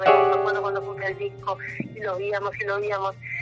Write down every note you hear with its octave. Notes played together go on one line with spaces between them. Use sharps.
G4 G#4 C#5 D5 E5 F#5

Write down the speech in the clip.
Me, me acuerdo cuando compré el disco y lo oíamos y lo oíamos.